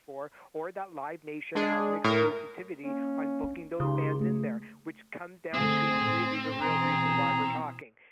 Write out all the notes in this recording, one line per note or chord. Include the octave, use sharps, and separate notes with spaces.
G#3 D4 G#4
A2 A#4
A#3 C#4
D4
C#2 C#3 D#4 G4 C6
A3 G#4
D3 A3 C4 G#4
A2
B2 E3 G#4 A#5